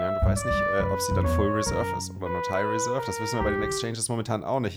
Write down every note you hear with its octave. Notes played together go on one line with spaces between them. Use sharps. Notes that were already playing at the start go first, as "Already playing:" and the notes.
Already playing: E5
G2
D5
G2
F#2 B4
F#2
E2 C#5
F#2 A#4
B4
B4
A#4
E2 G4
D3